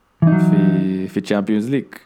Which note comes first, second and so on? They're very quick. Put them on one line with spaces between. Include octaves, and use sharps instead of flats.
E3 D#4 F#3